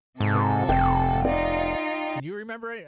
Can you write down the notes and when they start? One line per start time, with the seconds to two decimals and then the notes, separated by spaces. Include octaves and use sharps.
0.20 G#2 C3 A4
0.69 F1 G5
1.25 D#4 F4 D5